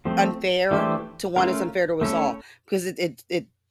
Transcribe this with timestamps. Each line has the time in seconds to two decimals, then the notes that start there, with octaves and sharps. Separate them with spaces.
0.05 F3 A3 C4
0.71 E3 A3 D4 G4 C5
1.36 A3 C#4 F4 A#4
2.01 A3 C#4 E4 A4 C#5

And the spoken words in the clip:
unfair to one it's unfair to us all because it it, it